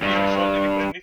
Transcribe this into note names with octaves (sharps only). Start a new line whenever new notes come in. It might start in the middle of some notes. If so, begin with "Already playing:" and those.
G2